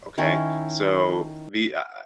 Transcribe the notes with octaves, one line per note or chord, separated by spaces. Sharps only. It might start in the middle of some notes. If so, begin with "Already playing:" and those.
D#3 C#4 E4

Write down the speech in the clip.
Okay, so the uh,